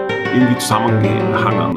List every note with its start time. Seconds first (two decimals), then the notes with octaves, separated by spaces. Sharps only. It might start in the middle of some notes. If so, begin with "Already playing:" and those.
Already playing: G3 C4
0.09 A#4
0.25 F#4
0.41 D4
0.56 F#4
0.71 C4
0.88 A2
1.04 G3
1.20 F#3
1.34 A#2
1.51 A3